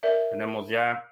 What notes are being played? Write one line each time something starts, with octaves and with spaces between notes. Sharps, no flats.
A#4 D5 E5